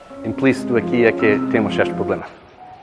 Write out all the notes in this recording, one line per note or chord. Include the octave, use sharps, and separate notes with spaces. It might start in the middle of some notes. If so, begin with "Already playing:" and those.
Already playing: E6
C#4
C3
G#3
F3
C#4
C3 E6
G#3
F3
F3